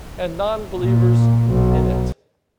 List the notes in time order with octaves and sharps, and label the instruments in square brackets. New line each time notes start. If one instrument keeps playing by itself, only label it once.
[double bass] A#2
B1